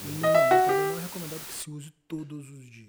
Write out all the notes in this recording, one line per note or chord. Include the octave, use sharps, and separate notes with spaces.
D#5
E5
F#4
G4